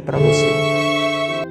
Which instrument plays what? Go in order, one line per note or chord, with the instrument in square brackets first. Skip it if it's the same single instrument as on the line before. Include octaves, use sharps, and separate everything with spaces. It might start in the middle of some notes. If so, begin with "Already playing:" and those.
[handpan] D3 G#4 A4 [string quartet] E5 C#6